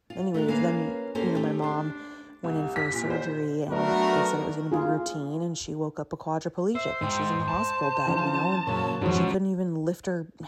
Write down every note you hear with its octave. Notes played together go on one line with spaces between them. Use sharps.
F4
A3 D4 F#4 A#4
A#3 C#4 F4 B4 F5
A#3 C#4 G4 A4 A#4 C5
A3 G4
D4 C5
C2
B6
A#2
C5
F#3 A3 B3 D4 F#4 A#4
F4 G#4
C5 E5
G#2 C5 D#5 G5
A5
E3 F3 C#4
A#2 C#3 F#3 A#3 C#5
G#2 F3 C#4 E4 F#4 C5 C#5